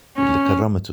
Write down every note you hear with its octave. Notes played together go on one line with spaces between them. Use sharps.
C#4